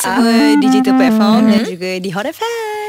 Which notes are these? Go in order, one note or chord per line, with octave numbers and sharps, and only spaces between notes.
C4
A#3
D4
C4
C4
A3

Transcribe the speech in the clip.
semua digital platform mm-hmm. dan juga di Hot FM.